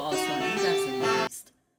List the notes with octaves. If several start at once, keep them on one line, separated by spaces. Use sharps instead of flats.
D#4 F#4
A3
G4
C3 F3 A3